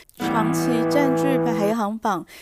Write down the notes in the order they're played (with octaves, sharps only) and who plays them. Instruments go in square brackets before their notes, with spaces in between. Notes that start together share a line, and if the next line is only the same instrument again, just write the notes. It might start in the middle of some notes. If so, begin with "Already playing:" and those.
[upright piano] A1 A2 G3 B3 [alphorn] E3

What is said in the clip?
长期占据排行榜。